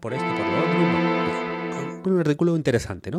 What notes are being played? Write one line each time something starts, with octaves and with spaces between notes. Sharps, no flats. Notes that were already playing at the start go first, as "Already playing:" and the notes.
F3 B3 E4 A4 C5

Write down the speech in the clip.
por esto, por lo otro. Bueno, un artículo interesante, ¿no?